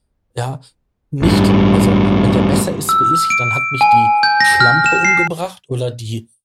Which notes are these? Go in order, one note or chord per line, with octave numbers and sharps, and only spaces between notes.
A1 G2
E6
D7
G#5
G6
A#6
F6
E7
C7